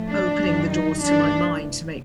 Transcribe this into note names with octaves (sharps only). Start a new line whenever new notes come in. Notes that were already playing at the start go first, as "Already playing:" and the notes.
Already playing: A2 F3 A3
D4
F#2 D#3 G3
D#4
G2 E3 A3 D4